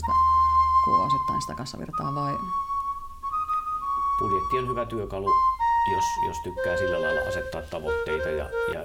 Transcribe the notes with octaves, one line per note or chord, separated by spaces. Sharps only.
A#5
C6
D#6
C#6
C#6
D#6
D#6
D#6
C#6
C6
A#5
C5
A#4
A#4
C5
A#4